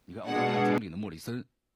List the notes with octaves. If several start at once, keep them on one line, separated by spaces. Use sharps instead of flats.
B2 G#3 D4 F#5